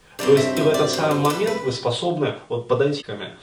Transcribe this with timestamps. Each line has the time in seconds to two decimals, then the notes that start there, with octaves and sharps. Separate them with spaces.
0.19 G2 F#3 C4 D5
0.37 E5
0.57 E5
0.74 D5
0.93 C5
1.11 C5
1.25 A4
1.30 B4
1.47 B4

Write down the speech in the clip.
То есть и в этот самый момент вы способны вот подойти к